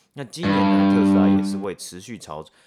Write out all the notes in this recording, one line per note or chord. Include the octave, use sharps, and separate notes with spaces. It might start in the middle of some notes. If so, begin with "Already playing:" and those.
G2